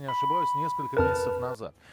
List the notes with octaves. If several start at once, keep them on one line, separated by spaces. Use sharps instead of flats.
B5
F2 A#4 B4 A5 F6